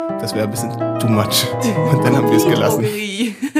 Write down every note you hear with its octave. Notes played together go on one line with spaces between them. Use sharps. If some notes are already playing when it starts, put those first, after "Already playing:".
Already playing: E4 E5
G3
C4
A#2
E4 E5
D#5
G3
C#5
C4 C5
B4
A#2
C5
D#3 B4
G#3 A4
B3 G#4
D#3 D5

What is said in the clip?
das wäre ein bisschen too much. Und dann haben wir es gelassen.